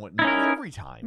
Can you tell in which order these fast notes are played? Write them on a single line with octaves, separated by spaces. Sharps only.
E4 D#4 C#4 A#4